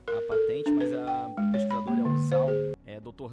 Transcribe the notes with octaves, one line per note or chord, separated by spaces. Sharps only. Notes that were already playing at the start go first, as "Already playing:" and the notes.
A#4
A4
D4
B4
G5
G#3
C#5
B5
A#3
D3
C5
G#4